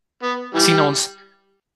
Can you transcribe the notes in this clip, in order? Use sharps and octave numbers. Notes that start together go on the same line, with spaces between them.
B3
E3 G3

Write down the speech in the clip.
sien ons